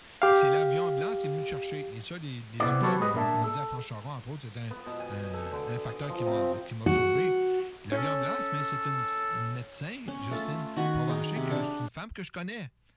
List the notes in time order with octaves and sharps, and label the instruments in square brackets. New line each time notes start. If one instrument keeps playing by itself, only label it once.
[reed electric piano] G4 F5
[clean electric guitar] C3 B3 C4 E4 D5
F#3 C4 G4 A4 B4 C#5
G#3 G4 B4 D#5
A#2 A#3 D4 E5 A5
A4
[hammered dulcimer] B3
B2
G#5
A4
D3
D#5
F3
C3
[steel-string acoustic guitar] F#4
[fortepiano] C#4 [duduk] A4
[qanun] C#4
A3 F4 A4
D#3 F#4 G#5 B5
D#4 G#4
C3 B5
D4